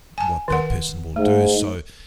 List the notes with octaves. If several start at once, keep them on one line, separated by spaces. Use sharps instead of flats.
G#5 A5
D#3 A#4 F#5
G#2 A3